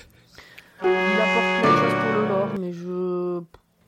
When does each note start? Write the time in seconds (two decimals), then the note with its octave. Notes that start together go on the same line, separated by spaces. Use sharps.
0.84 F#3 F#4 G#4
1.63 D2 A#2 F#4 B4 D5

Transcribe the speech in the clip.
Il apporte plein de choses pour le lore, mais je,